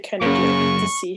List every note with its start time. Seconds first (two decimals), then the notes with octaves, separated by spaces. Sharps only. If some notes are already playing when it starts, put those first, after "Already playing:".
0.21 F#2 C#3 A#3 C#6